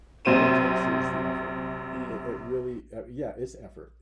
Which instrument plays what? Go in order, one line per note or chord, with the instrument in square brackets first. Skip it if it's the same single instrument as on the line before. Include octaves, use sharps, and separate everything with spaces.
[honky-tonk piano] A#1 F#2 C3 C5 D#7 E7